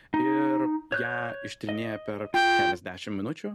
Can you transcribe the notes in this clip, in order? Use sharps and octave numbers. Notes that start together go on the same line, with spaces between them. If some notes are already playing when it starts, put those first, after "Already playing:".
D#4
C#5 F#6 G6
D#5
F4 G5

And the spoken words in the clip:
ir ją ištrinėja per keliasdešimt minučių